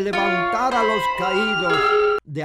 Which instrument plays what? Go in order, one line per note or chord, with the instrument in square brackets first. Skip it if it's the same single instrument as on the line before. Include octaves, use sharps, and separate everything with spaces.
[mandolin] F4 C#5
[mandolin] C5 [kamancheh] B5
[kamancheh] G4 F6
[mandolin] G#4 E6